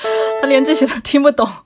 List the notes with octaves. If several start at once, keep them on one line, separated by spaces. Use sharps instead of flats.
A4 E5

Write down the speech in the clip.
他连这些都听不懂，